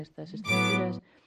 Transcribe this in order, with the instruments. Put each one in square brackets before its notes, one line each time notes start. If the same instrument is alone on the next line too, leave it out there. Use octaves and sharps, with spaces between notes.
[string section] A2 F#3 B3 D6